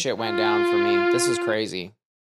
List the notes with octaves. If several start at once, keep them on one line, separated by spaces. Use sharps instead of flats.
F4